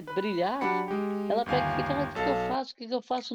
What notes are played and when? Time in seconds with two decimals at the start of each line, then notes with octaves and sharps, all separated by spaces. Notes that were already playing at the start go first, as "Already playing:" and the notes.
0.07 B4
0.61 F#3 D4 G4 F#5 B5 C#7
0.88 G#3 G4
1.46 G1 D#2 F5 G#5
2.15 B1 A4 F5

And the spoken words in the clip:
brilhar, ela pega e fica, ah, o que, que eu faço, o que, que eu faço,